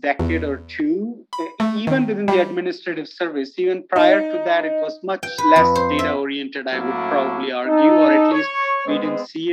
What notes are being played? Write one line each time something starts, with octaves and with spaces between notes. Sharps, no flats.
E2
B5
A3
D#3
G3
D#4
G5
B4
F2
C5
E5
A2 F#3 A#3 C#4 D4 E4
D#4 A4
C#5
G#3 B3 C4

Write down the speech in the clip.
decade or two, even within the administrative service. Even prior to that, it was much less data oriented, I would probably argue, or at least we didn't see